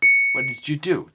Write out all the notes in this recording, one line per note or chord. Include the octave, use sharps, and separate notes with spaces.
C#7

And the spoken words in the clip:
What did you do?